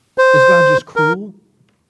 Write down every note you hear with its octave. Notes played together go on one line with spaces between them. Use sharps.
C5
A#4